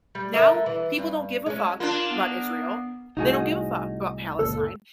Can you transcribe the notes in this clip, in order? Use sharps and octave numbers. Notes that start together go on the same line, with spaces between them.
G3
D3 A#4 E5
E3
G2
G#3 C#4
A#3 D4 F4
B3
C2 A2 D#4 F#4 G#4
F#1 C#2 A#2 A4